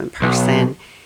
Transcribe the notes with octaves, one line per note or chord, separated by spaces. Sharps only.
B1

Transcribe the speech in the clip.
in person.